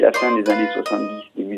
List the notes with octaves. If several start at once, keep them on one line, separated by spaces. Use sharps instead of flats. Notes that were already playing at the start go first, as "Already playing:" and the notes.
C5 D5 D#5 C6
F4 B4
D#5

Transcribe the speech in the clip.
la fin des années 70, début